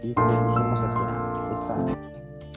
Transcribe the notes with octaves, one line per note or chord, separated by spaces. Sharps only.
A#1 A#2 A3 C6
E6
C6
C3 F3 A3